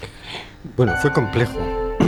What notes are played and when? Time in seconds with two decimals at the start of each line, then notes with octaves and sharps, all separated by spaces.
0.87 B1 C4 D5 F#5 A5
1.53 E1 A4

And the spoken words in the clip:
Bueno, fue complejo.